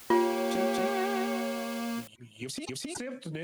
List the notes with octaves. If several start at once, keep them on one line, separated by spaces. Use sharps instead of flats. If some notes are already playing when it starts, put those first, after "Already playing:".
A#3 F4 G4 C#5